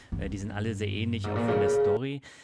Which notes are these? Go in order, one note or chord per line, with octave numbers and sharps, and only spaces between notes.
G2
G#2
A#2
C#3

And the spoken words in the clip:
äh, die sind alle sehr ähnlich, auch von der Story.